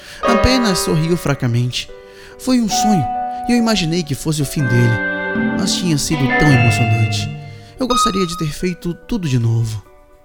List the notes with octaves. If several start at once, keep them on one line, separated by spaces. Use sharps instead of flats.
G3 C#5 D#5
B3 F#5 A5
F#2 D4 G4 C5
C3 A3 C4
B3
C#2 F#5 A6 C7
G#2 D3 F5 E7
D#6